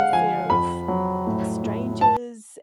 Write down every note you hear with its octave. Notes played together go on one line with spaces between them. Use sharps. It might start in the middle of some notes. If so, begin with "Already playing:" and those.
Already playing: G#3 F5 F#5
F3 G#5
F2 B5
F#3
A2
A2
A5